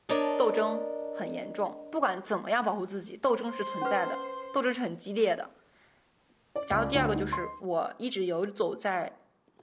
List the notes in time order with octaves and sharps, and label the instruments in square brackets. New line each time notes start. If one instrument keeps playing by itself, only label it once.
[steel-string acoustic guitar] D4 A#4 C#5 D#5 A5
[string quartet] C5 C6
[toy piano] C#4 B4
[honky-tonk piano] D5
[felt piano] C#2
[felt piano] D2 [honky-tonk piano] D4
[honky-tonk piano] D#4
[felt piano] C6